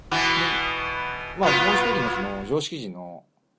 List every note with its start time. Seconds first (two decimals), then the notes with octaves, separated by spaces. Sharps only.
0.11 B2 E3 B3
1.43 A#2 B3 F4